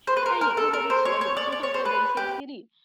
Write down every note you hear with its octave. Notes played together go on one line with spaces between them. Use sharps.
C5
B4
A#4
A#4
A4
A#4
C5
C#5
C#5
D5
D5
C#5
C5
B4
G4